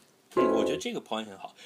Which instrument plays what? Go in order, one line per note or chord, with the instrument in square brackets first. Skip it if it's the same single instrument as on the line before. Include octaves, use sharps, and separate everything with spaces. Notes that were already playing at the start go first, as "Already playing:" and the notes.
[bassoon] F2 [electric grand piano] C#4 E4 B4 [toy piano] F#4